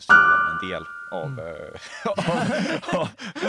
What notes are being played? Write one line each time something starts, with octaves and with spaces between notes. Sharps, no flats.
D6 F6 F#6